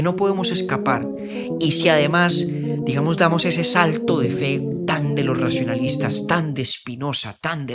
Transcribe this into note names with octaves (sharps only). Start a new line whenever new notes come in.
F#3
F#3
A#3
F#3
G#3
C#4
G#3
G#3
B3
E3
E3
B3
F3
F3
D3
D3
A#3
A#3
G3
G3
D#4
B3
B3
G#3
A#3
C#3
F#3
C#3
A3
F3
D4
A3
E3
C4
C3
C4
D3
G#3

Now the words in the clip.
no podemos escapar, y si además, digamos, damos ese salto de fe tan de los racionalistas, tan de Spinoza, tan de